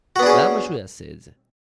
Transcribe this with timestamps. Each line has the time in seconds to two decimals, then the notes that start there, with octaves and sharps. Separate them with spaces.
0.16 F#4
0.19 B3
0.23 D4
0.26 G#4
0.30 C#4